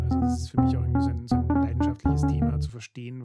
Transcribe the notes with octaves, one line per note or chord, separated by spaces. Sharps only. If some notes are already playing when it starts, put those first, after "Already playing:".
Already playing: E2 B2
C4
B3
E2 B2 C4
C#4
E2 B2 B3
D4
C#4
D4
D#2 D3 C#4
C#4
A#3